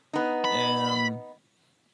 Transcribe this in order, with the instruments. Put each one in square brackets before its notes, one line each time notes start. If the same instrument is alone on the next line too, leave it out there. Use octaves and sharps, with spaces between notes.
[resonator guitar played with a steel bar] B3 D#4
[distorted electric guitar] B5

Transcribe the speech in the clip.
אמ,